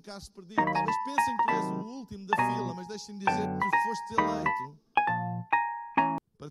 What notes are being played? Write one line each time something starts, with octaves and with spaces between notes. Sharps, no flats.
D#2 C#3 F#3 A#3 D#4 A#5
B5
G#5 A#5
A5 B5
G#5 A#5
A#5
C3 D#3 F#3 A5 B5
A5
C2 B2 G3 G#5 A#5
F#2 D3 F#3 B3 G5 A5
B5
G#5 A#5
D#2 D#3 G3 A#3 D#4 B5
A5 B5
G#5
A#2 F3 A5
G#5 A#5
E3 A3 C#4 G#5 A#5